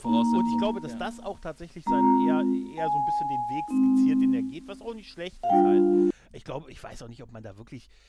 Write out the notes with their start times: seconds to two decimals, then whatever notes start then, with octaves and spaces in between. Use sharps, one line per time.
0.05 A#3 D#4 A#5
1.86 G#3 C4 F4 A#5
2.78 G#5
3.68 G#3 C4 D#4
5.43 F5
5.50 G3 D4 F4 G5